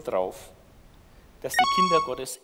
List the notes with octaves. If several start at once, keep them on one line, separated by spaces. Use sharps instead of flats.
A#6
F#5
C#6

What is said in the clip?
darauf, dass die Kinder Gottes